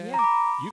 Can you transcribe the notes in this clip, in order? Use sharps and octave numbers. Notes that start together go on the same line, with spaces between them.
A#5
D6
B5